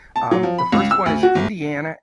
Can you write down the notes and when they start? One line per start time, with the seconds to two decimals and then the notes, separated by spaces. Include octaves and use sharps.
0.16 A5
0.31 F#3
0.43 F3
0.58 B5
0.72 C#2
0.91 E6
1.06 D2
1.23 F#4
1.35 G1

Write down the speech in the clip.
Um, the first one is Indiana